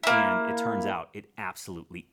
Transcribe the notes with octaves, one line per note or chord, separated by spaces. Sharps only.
A#3 E4